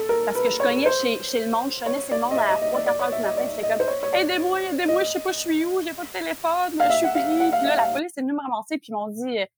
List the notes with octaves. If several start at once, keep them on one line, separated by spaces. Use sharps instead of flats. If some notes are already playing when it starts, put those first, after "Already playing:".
Already playing: A4
A#4
B4
C#5
C5
C#5
D5
D#5
E5
D#5
D#5
D5
D5
C#5
E5
D#5
D5
D#5
C5
C#5
C#5
D5
D#5
F5
E5
F#5
F5
F#5
F5
E5
F5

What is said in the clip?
parce que je cognais chez, chez le monde, je sonnais chez le monde à 3-4 heures du matin, j'étais comme aidez-moi, aidez-moi, je sais pas je suis où, j'ai pas de téléphone, je suis pris. Puis là la police est venue me ramasser puis ils m'ont dit